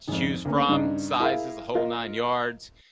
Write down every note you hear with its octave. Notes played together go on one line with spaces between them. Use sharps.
G#1 F2
D2 A#3 C#4
G2 C#3 D4 D#4
E4 G#4 A#4 E5 F5
F4 A#4 D#5